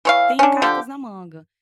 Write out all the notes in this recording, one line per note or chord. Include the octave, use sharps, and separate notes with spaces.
E3 C#5 F5
C#4 D4
D3 F3 G4